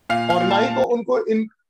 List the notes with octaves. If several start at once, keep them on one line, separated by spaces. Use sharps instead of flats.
A#2 F5
F5
A#2
A5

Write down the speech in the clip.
और ना ही तो उनको इन